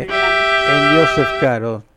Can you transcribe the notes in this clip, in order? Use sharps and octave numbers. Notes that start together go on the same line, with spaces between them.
G4 E5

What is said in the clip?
eh, Belgrano. En Joseph Caro,